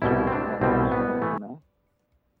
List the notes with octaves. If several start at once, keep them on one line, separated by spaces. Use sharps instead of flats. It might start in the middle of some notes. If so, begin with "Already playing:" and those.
C2 B2 G3 E4
C4
D4
C2 B2 G3 C4
B3
E3 A3